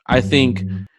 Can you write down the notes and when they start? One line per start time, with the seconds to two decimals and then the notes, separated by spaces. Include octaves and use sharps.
0.12 G2 F#3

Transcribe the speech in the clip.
I think